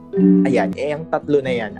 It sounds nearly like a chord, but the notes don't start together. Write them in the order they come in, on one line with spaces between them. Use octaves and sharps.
G4 F#3 D4